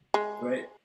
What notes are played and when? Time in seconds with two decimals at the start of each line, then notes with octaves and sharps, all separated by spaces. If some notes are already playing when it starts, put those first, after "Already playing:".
0.14 G#3